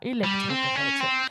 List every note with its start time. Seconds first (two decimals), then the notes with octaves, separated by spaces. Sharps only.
0.24 G3
0.50 C4
0.75 C#4
1.01 C4